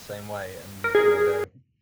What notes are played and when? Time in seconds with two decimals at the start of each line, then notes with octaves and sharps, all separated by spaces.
0.84 A#4
0.95 G#4